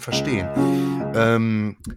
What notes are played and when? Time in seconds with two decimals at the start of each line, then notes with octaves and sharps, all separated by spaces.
0.12 C#2
0.56 C#3 F#3 C#4 F4
1.00 C#2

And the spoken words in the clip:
verstehen? Ähm,